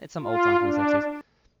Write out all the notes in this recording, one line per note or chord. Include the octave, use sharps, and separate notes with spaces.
F4
D4